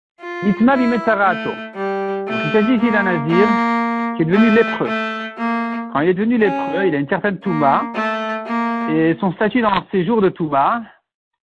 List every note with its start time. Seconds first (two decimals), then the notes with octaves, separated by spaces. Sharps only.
0.21 F4
0.72 E4
1.24 A3
1.75 G3
2.28 A3
2.79 A#3
3.30 A#3
4.34 A3
4.86 A3
5.38 A#3
6.41 C#4
7.44 A#3
7.95 A3
8.47 A#3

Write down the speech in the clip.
Bimetarato. Donc il s'agit ici d'un Nazir qui est devenu lépreux. Quand il est devenu lépreux, il a une certaine Touma, et son statut dans ses jours de Touma